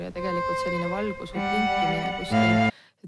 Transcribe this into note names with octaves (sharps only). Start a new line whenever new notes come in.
C5
G3 F#5
A2 F5